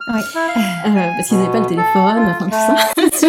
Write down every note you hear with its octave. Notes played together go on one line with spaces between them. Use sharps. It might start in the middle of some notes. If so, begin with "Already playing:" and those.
F6
E4
F5
G#5
B2
A4
F4
A3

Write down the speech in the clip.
Euh, parce qu'ils n'avaient pas le téléphone, enfin tout ça,